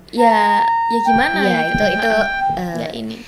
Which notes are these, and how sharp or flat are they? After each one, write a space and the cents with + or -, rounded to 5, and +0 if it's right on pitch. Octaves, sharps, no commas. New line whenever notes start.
A#5 -20
G5 +10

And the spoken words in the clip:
ya ya gimana Ya, gitu. itu itu eh, ya ini.